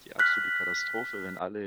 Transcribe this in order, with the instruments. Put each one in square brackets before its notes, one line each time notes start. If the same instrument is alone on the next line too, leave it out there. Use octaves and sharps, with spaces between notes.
[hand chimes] F6 F#6 B6